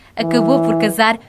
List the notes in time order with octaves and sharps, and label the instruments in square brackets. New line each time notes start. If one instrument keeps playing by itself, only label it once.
[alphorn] E3